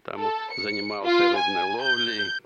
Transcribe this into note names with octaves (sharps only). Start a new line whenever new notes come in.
A4
C#7
F4
G#5
G6